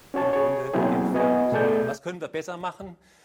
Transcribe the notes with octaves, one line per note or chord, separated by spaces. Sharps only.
C#4 F#4 C#5 A5
G#4 C#5
B2 F#3 A#3 C4 E4 G#4
B3 F#4 D#5 G#5
B2 A3 G#4 A4 D5 G6